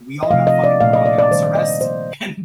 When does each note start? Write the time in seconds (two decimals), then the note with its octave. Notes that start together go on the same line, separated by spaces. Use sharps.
0.23 D#5
0.31 C3 F3 A3 F5
0.47 D#5
0.64 D5
0.80 A#2 A3 F5
0.93 D#5
1.06 D5
1.18 D5
1.31 D#3 G3 A#3 C5
1.55 D#5
1.80 C3 F3 A#3 C5